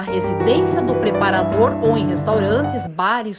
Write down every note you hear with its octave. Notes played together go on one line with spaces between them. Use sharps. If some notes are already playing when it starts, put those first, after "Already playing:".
G2 A#4
G2 G4
E3 F#4
E3 F#4
E3
E3
B4
G2
D5
E3
G2 E5
G2
G2
D3
D3
D3
G2
G2
F#5